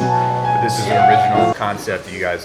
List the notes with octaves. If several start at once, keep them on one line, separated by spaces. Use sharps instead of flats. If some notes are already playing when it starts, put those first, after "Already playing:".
Already playing: B2 F#3 B3 G#5
A5
G#5
F5
F#5
A2 F3 A3 F5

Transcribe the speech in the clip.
And But this is an original concept that you guys.